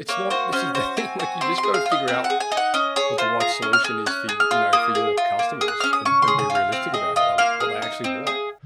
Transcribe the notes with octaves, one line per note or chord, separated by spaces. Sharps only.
A#3 C#5
F#4 C5
C#4 C5
F#4 C5
C4 G#5
F#4 G#5
C4 C6
C6
G#4
F5
F4
D#5
C4 A#4
F#5
G#4
G#5
D#4
F#5
C#4 D#5
G#4 C#5
F4 C5
G#4 A#5
C#4
F6
G#4
C#4 F#6
G#4
F6
F4
A#3 D#6
G#4
F4
A#3
G#4
F#6
C#4 F6
D#6
C#4 C#6
C6
G#4
G#5
F4
F5
C4 F5
G#4 D#5
F4 D#5
A#3 F5
G#4
D#4
C4
G#4